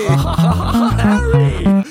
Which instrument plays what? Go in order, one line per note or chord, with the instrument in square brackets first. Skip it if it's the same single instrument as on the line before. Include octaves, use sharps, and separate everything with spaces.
[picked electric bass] C#3
E1
E3
F2
F1
A#3
A1
G#3
C2
C#3
D1
G3